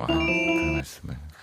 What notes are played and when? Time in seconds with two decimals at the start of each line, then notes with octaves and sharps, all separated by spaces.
0.08 E4 F7
0.20 D7
0.28 F3 E7
0.48 E4 F7